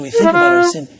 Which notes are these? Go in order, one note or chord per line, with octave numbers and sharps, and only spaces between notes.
A#4
E4
F4